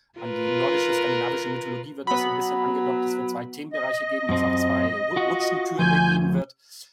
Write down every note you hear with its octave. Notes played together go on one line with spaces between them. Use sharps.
F4 A#4 B4
F#3 B3 B5
D#5
F#2 C4
F4 F#4
D2 F3 G#5 G6